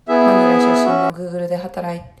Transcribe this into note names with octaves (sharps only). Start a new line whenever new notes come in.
B3 E4 G#4 E5
C#4 F#4